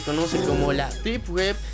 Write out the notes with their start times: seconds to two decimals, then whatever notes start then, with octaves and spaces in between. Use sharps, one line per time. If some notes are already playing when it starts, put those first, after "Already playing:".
0.17 E4
0.32 C3 F#3 B3 E4 F#4 G4